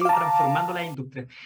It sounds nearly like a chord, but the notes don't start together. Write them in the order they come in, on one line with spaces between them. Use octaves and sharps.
D6 F5 A5 A#5